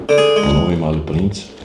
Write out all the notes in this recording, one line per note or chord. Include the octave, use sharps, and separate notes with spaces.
D3
G#4
G#3